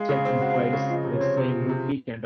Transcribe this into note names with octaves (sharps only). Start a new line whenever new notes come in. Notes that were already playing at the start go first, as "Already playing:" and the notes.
Already playing: G#3 F5
C#3
C4
F#4
G#3
C#3
F3 D#5
C3
C#5
C4
C3
F3
C3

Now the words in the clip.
taking place this same weekend.